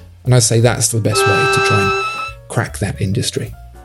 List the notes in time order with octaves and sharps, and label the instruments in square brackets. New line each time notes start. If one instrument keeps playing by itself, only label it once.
[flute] G4 [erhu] E6